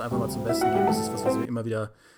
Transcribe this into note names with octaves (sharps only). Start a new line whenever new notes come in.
D2 C3 G3
E4 E5
F#4 F#5
G3 G4
G2 E3 G3 A3 A4
C4 C5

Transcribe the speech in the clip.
einfach mal zum Besten geben. Das ist was, was mir immer wieder